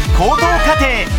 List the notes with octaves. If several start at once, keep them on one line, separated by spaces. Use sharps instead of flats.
D6
A#4
A4
G#5
D#5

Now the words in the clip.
高等課程。